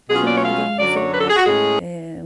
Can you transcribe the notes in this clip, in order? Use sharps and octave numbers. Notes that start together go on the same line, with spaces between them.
B2 F#3 C#4 F4 G#4
D5
C#5
F5
F#2 D3 F#3 D5
C#5
B4
A4
G#4
F#4
A2 G#3 C#4 G#4